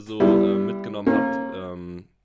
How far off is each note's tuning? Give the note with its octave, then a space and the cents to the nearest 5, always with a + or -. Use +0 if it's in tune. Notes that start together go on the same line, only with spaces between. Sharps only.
G3 +0 B3 -30 E4 +20
A#3 -5 C#4 -40